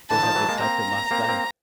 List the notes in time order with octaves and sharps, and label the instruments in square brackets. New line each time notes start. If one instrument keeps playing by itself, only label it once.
[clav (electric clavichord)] D3 E3 [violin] A5
[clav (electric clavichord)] D#3 F3
E3 F#3
G#3 A#3
[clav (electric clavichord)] A#3 C4 [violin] A#5
[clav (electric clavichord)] A#3 C4
A#3 C4